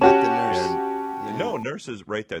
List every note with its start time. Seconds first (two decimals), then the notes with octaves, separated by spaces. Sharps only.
0.01 C#4 F#4 G4 A5